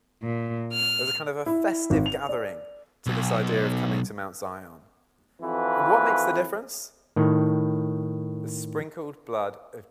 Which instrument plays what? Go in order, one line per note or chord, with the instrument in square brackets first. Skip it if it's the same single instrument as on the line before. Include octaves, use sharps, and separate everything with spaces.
[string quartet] A#2
F6
[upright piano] E4
G#1
F7
D5
[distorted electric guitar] B1
[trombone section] F2 E3 F#4 B4
[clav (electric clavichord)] A2 D#3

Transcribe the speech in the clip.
There's a kind of a festive gathering to this idea of coming to Mount Zion. And what makes the difference? The sprinkled blood of